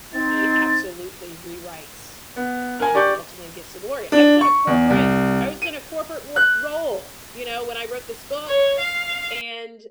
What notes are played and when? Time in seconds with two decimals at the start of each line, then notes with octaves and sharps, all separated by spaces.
0.14 C4 D#4 A6
2.36 B3
2.80 A#4 G#5
2.94 G4 D5 C#6 D6 G6
4.12 D4
4.41 C#6
4.67 E2
4.90 C2
5.62 D#7
6.36 F#6
8.47 C#5
8.79 F5